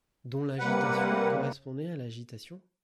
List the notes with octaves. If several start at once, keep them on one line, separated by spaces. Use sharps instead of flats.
C3 G3 A#3 B4 F#5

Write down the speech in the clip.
dont l'agitation correspondait à l'agitation